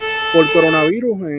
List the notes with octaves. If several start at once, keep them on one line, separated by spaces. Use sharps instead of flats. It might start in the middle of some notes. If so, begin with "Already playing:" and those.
Already playing: A4
A4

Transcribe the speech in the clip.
por coronavirus